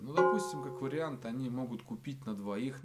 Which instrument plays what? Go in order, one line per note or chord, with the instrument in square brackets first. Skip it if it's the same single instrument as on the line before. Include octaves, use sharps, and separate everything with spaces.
[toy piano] F#4 C5 G#5 C6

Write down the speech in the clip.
Ну, допустим, как вариант, они могут купить на двоих,